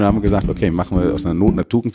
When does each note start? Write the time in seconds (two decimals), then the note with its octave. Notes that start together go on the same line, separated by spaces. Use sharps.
0.09 A#3
0.27 C4
0.44 C4
0.96 D4
1.47 C4